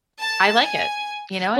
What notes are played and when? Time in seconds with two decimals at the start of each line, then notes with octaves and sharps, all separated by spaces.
0.19 A5
0.64 G#5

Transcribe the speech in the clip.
I like it. You know?